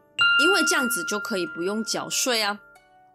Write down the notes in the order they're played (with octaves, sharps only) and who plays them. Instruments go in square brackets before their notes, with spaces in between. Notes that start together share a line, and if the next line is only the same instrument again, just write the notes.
[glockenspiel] F6 F7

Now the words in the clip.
因为这样子就可以不用缴税啊。